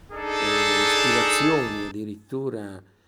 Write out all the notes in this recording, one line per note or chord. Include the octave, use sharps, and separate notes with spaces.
D4 D#4 G#4 A4